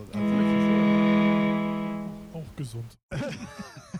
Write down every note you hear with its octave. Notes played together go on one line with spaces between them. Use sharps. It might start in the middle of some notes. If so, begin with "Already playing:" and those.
E3 G#3